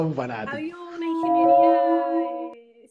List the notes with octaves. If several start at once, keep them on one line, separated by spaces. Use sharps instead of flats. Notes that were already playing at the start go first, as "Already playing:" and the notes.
E4
F5
C#5 F5